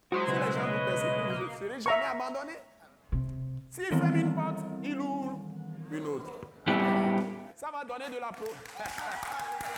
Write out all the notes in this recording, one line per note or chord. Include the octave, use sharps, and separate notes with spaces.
F#3 G#3 E4 F#4 C5
B1 C#3 B4
D#5
A#3
E5 A#5 C#6
C3
D#3 E3 G3 B3 C4 E4
G3 B3 E4 G4